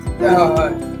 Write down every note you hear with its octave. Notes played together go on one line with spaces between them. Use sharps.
A#2 F3 D4 F4 A#4 D5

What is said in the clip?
uh,